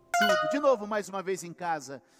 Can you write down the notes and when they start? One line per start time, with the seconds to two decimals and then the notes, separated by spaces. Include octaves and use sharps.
0.14 F5
0.21 F#6
0.29 D#5